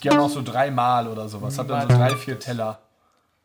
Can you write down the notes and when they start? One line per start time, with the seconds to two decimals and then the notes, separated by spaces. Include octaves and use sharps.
0.11 D4
1.90 B2
2.09 D6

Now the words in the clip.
Gerne auch so dreimal oder sowas. Hab dann so drei, vier. Teller.